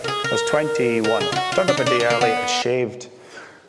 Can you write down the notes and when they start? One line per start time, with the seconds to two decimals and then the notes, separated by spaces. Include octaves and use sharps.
0.04 A#4
0.08 G#4
0.24 A#4
1.04 A#4
1.21 G#4
1.32 F4
1.36 F#4
1.52 F4
1.68 D4
1.77 D#4
1.86 D4
2.00 D4
2.10 A#3
2.21 B3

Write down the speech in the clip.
I was 21. Turned up a day early, I'd shaved